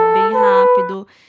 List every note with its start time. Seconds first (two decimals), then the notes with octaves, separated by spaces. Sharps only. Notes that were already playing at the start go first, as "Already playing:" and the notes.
Already playing: A4
0.34 B4